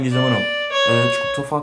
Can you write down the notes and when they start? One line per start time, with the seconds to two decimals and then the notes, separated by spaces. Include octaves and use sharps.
0.12 D5
0.72 C#5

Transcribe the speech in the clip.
dizer o meu nome. Ah, desculpe, estou a falar